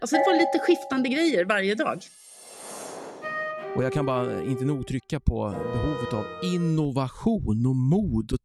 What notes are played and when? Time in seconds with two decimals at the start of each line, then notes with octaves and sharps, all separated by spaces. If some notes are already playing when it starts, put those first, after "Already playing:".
0.13 C#5 D#5 G5 G#5 A6 B6
3.22 D#5
3.59 G4
5.52 F2 G#2 A#4 B4 D#5